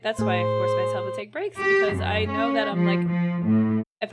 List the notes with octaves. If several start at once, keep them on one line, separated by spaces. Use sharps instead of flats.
A2 G#4 C5
G4
F#2
C#4
F3
F3
A2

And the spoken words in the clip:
that's why i force myself to take breaks because i know that i'm like if